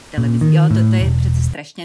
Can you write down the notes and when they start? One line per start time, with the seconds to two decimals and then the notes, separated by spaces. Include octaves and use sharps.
0.18 A#2
0.41 D#3
0.71 A2
1.01 E1